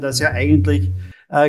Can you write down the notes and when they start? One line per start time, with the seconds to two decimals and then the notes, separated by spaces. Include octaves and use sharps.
0.12 B2
0.22 G#2
0.32 F#2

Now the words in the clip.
das ja eigentlich äh,